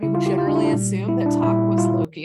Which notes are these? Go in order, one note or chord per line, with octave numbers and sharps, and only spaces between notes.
C#3 G3 E4
F4
G4
F4
D4
E4
D4
A#2 G3
E4
D4
A#2 G3 E4
F4